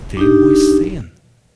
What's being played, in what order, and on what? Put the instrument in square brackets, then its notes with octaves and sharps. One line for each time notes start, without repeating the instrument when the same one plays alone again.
[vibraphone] D4 D#4 G4